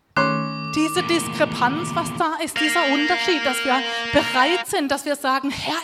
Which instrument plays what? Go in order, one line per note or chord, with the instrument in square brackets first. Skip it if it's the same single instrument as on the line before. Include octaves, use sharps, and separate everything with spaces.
[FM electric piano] D#3 A3 [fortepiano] C#4 C6 F#6 [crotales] D6
[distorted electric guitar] E2 A#2
A#4 F5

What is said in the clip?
Diese Diskrepanz, was da ist, dieser Unterschied, dass wir bereit sind, dass wir sagen, Herr,